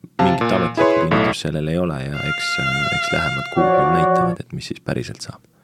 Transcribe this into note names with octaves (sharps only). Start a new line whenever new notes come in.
C3 F5 A5
A#2
E4 G#4 B4 C#5 C6
B1 A2
F5 F6
F3 F#4 C#5 D5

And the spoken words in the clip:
mingit ametlikku kinnitust sellel ei ole ja eks, eks lähemad kuud nüüd näitavad, et mis siis päriselt saab.